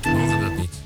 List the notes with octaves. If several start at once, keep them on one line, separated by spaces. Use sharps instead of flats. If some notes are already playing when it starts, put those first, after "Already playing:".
D3 B3 E4 A5
A5